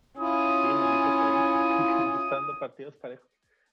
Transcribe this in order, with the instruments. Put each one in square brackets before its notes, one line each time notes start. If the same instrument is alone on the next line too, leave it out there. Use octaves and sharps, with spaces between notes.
[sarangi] C#4 [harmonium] E4 F4 [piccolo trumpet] D#6